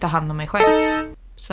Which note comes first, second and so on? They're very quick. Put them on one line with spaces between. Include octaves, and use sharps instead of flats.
A4 D#5 D#4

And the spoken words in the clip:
ta hand om mig själv. Så